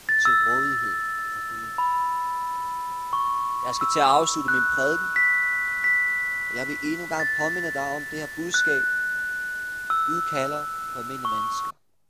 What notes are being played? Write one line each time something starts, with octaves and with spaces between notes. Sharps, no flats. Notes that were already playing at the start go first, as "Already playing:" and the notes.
A6
E6
B5
C#6
E6
F#6
B6
B6
A6
F#6
E6
C#6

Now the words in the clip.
til rådighed for Gud? Jeg skal til at afslutte min prædiken. Og jeg vil endnu en gang påminde dig om det her budskab. Gud kalder på almindelige mennesker.